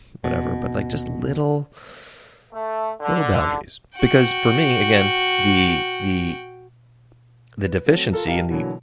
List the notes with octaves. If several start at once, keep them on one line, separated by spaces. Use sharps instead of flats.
D#1 B2
A3
D3
F#4 G5
B4
F#3 A3 C4 F#4
F4 A4 A#4
G4 A#4 D#5 F5 A5
B2 D3 E3 F#3 A#3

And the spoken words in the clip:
whatever but like just little little boundaries. Because for me again the the the deficiency and the